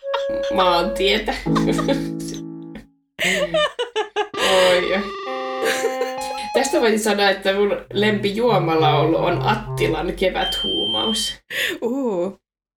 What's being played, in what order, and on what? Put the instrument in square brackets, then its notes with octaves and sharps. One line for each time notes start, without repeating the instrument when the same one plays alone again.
[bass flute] C#5
[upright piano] E3 A3 C#4
[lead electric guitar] G4 G#4
[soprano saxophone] C4
[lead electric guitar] G#5
[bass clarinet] B2
D3
C#3
D#3
C3
C3
[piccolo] G7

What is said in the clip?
maantietä. oi, oi. Tästä voisin sanoa, että mun lempijuomalaulu on Attilan keväthuumaus. Uh.